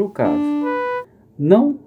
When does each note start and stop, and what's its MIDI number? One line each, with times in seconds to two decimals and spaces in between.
0.24 0.83 62
0.64 0.99 71